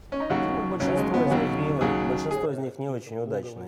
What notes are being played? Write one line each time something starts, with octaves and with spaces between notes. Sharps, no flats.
C#4
D#4
D#2 C#3 F#3 F#4
D#2 C#3 F#3 C#4
G#3
B3
D#2 C#3 F#3 F#4
D#2 C#3 F#3 G#4
G#4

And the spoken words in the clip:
Там, типа, ну, большинство, из, них не, там, большинство из них не э, очень удачные.